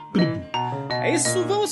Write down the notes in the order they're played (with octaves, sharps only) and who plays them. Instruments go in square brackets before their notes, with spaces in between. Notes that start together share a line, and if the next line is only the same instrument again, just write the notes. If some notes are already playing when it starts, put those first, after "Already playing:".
Already playing: [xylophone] A#5
[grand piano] E3 [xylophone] D#5
[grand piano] B2 [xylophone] A#5
[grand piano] C#3
[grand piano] B2 [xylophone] D#5
[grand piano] A#2 [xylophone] D#5